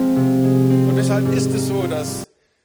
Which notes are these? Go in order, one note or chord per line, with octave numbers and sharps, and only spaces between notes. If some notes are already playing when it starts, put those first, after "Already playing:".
Already playing: F3 G#3 C4
C3
G#3
C4
G3
G#2
A#3
F4
G3